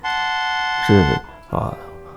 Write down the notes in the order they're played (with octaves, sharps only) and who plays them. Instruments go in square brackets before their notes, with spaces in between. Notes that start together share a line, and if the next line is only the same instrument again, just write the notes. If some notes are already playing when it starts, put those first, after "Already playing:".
[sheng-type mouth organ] F#5 A5 C6